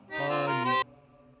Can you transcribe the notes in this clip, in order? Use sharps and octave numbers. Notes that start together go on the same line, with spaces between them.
D#4 G4
C4 F4
F4 A#4
G4 C5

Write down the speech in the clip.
قال